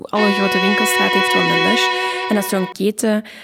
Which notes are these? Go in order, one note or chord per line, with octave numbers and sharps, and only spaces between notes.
F#4 B4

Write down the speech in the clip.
Alle grote winkelstraten heeft wel een Lush. En dat is zo'n keten...